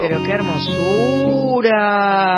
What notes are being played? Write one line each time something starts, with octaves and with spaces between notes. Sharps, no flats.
F#2 C#3 F#3 D#4
F#2 C#3 F#3 D#4
F#2 C#3 F#3 C#5
F#2 C#3 F#3
C#3 G#3 B3 D#4 A4